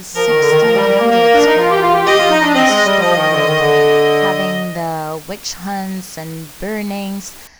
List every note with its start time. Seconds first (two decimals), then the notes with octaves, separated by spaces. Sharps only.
0.15 F3 A#4
0.27 D#3
0.39 D3
0.51 D#3
0.62 F3
0.75 G3
0.87 G3
0.99 A#3
1.10 A#3 A#4
1.22 A#3
1.34 D4
1.46 D#4
1.59 F4
1.71 G4
1.82 F4
1.94 G4
2.06 G4 D#5
2.18 F4
2.30 D#4
2.42 D4
2.54 C4 D#5
2.69 G#3
2.85 G3
3.02 F3 D#5
3.17 D#3
3.33 D3
3.47 D#3
3.60 D3